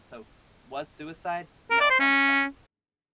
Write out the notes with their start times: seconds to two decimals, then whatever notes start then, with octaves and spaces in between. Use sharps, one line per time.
1.71 A#4
1.80 D5
1.90 C5
2.00 C#4